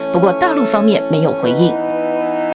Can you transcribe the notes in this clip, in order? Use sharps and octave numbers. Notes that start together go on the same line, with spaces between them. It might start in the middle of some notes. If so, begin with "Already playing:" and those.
Already playing: E3 A3 C#4
A4
E3 B3 D#4 B4
B4